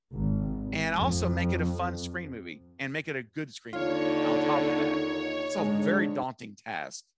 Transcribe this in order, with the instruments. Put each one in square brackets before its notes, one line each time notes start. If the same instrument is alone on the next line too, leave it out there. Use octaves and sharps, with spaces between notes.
[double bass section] G#1
F2
[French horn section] D#2 D#4 [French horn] D3 [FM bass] F4 [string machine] C#5
[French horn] G#2 [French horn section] D3 D4 [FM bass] G#3